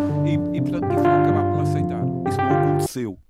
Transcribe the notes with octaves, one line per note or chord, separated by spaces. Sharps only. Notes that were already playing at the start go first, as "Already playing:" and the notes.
Already playing: G2 D4
D3
F2
C3
G2 G4
F4
D4
D3 F4
G2
D3
F2
C3
G2 G4
G4
D3 F4